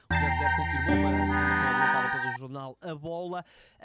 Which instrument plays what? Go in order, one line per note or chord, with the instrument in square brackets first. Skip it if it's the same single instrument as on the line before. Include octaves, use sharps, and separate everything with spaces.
[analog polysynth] E2 A5 C7 [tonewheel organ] G5 A#5
[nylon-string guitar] G3 D4
[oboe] B3